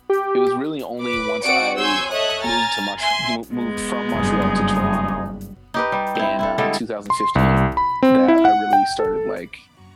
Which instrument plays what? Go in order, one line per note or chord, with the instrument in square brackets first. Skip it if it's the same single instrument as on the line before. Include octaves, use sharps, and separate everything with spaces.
[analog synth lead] G4
[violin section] B4 D6
C4 F#4 D5 F#5 C#7 D7
C#5 G#5 C6 E6 G6 G#6
A4 C#5 D#5 E5 D#6 F#6
G#5 A#5 F6 A6
E5 G#5 C6
[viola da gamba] G#3 B3
[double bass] F#1 G2 [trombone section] F3 D#4 G#4
[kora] D#4 G4 B4
G3
C4 E4
E4 A4
D3 G3 G#3 A4
[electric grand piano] C6
C2
B5
C4
E4
F#5
G5
A4